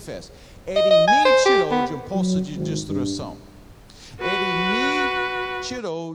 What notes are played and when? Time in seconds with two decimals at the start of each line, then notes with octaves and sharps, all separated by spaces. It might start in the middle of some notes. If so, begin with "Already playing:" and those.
0.76 D#5
0.91 D#5
1.08 G#5
1.25 C5
1.46 G4
1.71 B3
2.14 F#3
2.55 G#1
2.87 G2
4.20 F#4 B4